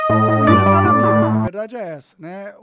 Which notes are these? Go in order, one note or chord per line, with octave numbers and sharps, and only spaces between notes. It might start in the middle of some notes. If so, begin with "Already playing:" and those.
Already playing: D#5
A2
A2
G2 D5
G3
A2
A2
A2